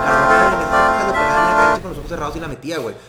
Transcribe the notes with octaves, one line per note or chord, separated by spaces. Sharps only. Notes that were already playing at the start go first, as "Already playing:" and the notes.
Already playing: A3 C4 F4
G4
A4
A3 C4 F4 A#4
D5
F5
A3 D4 F4 E5
D5
A#4